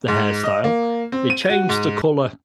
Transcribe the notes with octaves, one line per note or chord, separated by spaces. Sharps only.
G#2
D#5
A#3
C4
D#7
F#4
G#2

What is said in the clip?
the hairstyle. They changed the color